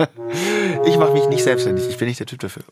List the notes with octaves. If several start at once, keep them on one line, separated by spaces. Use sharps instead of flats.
A#2
C#3
B2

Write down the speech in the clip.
ich mache mich nicht selbstständig. Ich bin nicht der Typ dafür.